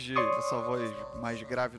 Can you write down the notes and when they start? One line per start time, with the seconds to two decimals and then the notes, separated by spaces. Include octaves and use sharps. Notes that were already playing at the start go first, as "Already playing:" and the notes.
0.16 C#5 D5 C6 C#6 D#6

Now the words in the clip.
de. essa voz mais grave